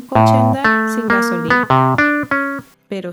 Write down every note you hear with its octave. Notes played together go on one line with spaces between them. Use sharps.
A2
A3
A#3
B3
C3
D4
C#4